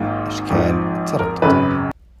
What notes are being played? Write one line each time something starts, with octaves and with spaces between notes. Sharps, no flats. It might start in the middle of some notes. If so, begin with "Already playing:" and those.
Already playing: G#1 G#2 D#3 A#3 F4
G#1 G#2 F3
A#4
G#1 F#2 C#3 B4